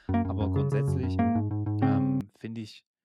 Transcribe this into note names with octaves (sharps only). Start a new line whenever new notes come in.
F#2
A#3
F#2
F#2
C#3
C#3
F#2
F#2
G#2 A#3
G#2
G#2
G#2
C#3 C4